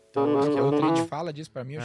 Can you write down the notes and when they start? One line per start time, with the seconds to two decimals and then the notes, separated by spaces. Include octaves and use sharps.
0.16 C#3
0.26 D3
0.35 C#3
0.45 D3
0.55 C#3
0.71 D3
0.82 D#3
0.88 E3